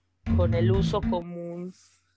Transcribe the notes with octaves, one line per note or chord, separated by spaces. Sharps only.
F2 A#3
A2
C#2 A2
D2 E3
C#3
A#3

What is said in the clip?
con el uso común.